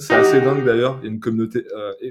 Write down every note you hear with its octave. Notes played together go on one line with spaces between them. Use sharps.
D#4 F#4 G4